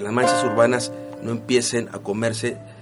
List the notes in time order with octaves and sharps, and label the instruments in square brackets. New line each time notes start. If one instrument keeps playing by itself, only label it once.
[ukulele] D4 D#4 C5 F5